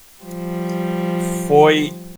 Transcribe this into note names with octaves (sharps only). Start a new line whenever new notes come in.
F3 G3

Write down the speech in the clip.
foi